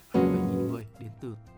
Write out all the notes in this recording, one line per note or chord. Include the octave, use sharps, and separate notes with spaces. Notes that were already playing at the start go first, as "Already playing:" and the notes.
F2 C#3 F#3 G#3 A#3 C#4 F#4 B4